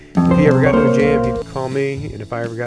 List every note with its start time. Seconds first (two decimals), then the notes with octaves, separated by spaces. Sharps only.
0.17 F2
0.31 C5
0.45 C3
0.66 C#5
0.73 A#3 C5
1.01 A#3